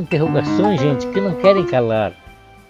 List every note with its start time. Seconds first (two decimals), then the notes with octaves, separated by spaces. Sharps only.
0.11 E7
0.26 D3
0.47 G#2
0.64 G#5
0.78 C4
0.90 B3
1.15 B4
1.29 B3
1.44 D6
1.57 F4